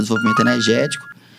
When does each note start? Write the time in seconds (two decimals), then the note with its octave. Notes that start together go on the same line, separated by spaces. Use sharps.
0.16 F6
0.26 C#6
0.37 D#6
0.47 G#6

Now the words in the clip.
o desenvolvimento energético,